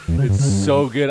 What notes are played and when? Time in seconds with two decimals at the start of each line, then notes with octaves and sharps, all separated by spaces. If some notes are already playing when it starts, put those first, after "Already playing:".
0.08 E2
0.18 C#3
0.29 G2
0.39 C#3
0.49 G2